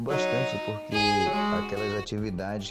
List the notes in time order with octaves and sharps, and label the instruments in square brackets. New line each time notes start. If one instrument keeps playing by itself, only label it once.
[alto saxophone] F#3 [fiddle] D#4
[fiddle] G#4
[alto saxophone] F#3
[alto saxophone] G#3 [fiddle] F#4
[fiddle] F#4